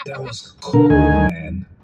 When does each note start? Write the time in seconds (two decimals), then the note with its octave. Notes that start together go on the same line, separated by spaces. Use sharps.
0.73 D3 A#4
0.90 D2 D#3 G#5